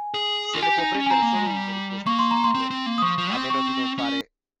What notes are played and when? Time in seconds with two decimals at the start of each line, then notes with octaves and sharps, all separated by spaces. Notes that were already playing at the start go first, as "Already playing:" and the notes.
Already playing: G#5
0.14 G#4
0.55 F4
0.62 G4 G#5
0.78 D#4
0.94 C#4
1.06 G#5
1.10 C4 A#5
1.22 A#3
1.34 G#3
1.46 G3
2.06 A#3 C#6
2.19 C6
2.31 A#5
2.44 C6
2.54 C4
2.71 C4
2.86 A#3
2.98 D#6
3.02 F3 C#6
3.18 F3
3.34 C4
3.50 C#6
3.98 C#4